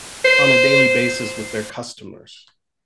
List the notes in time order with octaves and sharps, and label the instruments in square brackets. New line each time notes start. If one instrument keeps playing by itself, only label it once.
[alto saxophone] C5